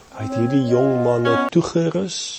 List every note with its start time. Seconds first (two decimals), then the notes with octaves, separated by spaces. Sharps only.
0.11 C4
0.29 C#5
0.67 F4 D#5
1.25 B3 C#4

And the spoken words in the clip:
hy het hierdie jong manne toegerus,